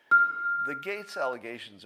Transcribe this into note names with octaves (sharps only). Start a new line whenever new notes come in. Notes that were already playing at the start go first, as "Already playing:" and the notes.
F6